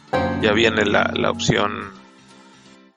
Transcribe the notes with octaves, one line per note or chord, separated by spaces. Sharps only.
F#2 D3 F3 F#3 A#3 C#4 C5 G5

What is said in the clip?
ya viene la, la opción